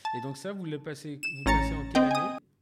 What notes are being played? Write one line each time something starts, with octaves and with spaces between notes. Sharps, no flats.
A5
E7
A1 C#4 A#5 A6 C#7
C4 D#5 G5
G#5 D#6